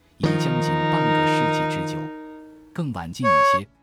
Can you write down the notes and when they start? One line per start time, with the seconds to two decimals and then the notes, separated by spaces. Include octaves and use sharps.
0.23 D#3 F3 D#4 A#4
3.24 C#5